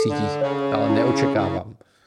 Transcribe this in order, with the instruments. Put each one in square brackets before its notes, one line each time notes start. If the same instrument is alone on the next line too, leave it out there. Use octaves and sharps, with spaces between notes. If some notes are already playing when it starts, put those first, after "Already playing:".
Already playing: [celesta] A4
[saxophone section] D3
[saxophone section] C#3 [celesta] C#5
[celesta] E4
[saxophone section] C#3 [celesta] E4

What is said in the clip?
sítích, ale neočekávám.